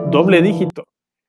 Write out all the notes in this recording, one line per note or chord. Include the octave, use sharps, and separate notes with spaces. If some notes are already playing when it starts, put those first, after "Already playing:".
Already playing: F3 E4 A4 D5
D#3
E3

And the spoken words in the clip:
doble dígito